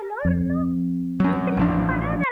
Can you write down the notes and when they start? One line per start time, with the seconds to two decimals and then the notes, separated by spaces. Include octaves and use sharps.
0.25 F2
1.20 F#3 C#4
1.57 A1 F3 D4